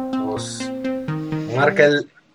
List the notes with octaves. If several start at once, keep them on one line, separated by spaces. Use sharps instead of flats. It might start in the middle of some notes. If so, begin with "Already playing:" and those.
Already playing: C4
C4
A#2
C4
C4
D#3
D#3
G3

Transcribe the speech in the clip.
pues marca el